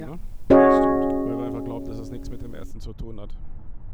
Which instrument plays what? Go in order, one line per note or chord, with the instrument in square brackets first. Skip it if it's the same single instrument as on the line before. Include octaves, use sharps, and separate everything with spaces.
[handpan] C#4 F#4 G#4 C#5 D#5